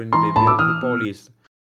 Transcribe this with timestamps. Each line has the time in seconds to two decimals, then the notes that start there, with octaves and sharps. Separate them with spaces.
0.13 E3 A#5 C6
0.36 A2 A5 B5
0.47 D6 E6
0.59 E3 D#6 F6
0.82 B2